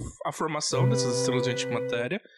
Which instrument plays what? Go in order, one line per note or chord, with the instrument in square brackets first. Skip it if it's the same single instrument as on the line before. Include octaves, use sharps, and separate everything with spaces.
[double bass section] C3 [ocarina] B4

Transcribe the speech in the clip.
a formação dessas estrelas de antimatéria,